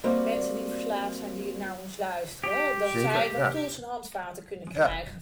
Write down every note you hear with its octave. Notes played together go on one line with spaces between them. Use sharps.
G3 A#3 C4 F#4 D5
G4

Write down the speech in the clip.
mensen die verslaafd zijn, die naar ons luisteren. Hè? Dat Zeker, zij wat ja. tools en handvaten kunnen krijgen.